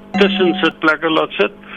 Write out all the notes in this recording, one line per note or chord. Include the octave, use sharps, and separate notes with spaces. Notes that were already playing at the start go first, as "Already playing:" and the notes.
G3 F#5
G3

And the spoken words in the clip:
tussen sitplekke laat sit